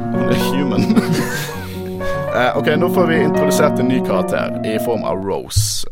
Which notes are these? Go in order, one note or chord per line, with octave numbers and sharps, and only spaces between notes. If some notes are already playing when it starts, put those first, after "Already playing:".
Already playing: A#2
F#3 C#5
F#3
B4
F#3
A#4
A#2
F#3 A#4
D3
B4
D3
A#4
F#2
F#3
F#2
C#5
D3
D5
D3
A#2
F#3
A#2
F#3
F#3 D#5
A#2
F#3
F#3
F3 D5
A#2 D#5
A#2 E5
A#2 D#5
F3 E5